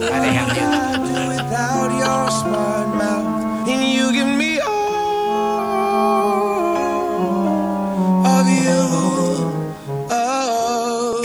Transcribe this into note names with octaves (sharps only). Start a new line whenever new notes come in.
C4
C#4
D4
C4
B3
A3
A3
A#3
A3
A3
G#3
F#3
G3
F#3
E3
F3
E3
F#3
F3
E3
D#3
C#3